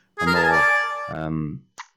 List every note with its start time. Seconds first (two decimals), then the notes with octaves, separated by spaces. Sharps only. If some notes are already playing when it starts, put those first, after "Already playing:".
0.19 G#4
0.27 A#4
0.35 A5
0.43 G#5
0.52 D5